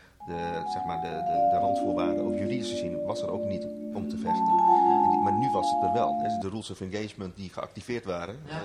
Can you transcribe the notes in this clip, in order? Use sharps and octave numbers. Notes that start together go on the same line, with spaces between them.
G#3 G#5
C#4 F#4 G#5
B3 F#5
F#4
F#3 F5
F5
C#4 F#4 D5
B3
D4 F4
G#3
B3 F4
B3 D5
D4 F4
F#3
A3 C#4 F4
F#3
A3 D4 F4
A3
C#4 F#4
F#3 A5
C#4 F4 A5
G#5
F#5
G#3 G#5
D4 F4
B3
D4 F4
A3 F5
D4 F4
A3